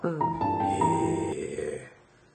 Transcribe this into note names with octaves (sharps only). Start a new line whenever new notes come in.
E3 A#5
G2 A5
G2 G5
E3 A#5
E3